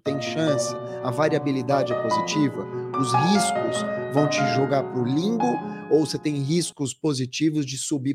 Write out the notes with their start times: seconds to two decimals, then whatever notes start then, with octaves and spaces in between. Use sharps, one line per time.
0.06 A#2 D#5
0.26 A#2
0.47 B2 D5
0.67 B2
0.88 F#3
1.09 B2
1.28 D3
1.50 F#3
1.69 B2 D5
1.91 F#3 D#5
2.11 F3 B5
2.32 G#3
2.52 B2
2.73 B2
2.93 F#3 D6
3.14 F#3 G#5
3.34 G#3 F5
3.55 B2 D#5
3.75 G#3 D#5
3.97 B2
4.17 D3 D#5
4.38 G#3 F5
4.58 B2
4.78 F#3
4.99 D3
5.20 F3
5.40 D3 G#5
5.61 G#3